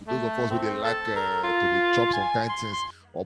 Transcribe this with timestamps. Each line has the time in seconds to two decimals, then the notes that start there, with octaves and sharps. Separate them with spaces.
0.08 A3
0.50 C4
0.84 A4
1.16 A#4
1.43 F4
2.13 G#5
2.49 C6
2.73 C6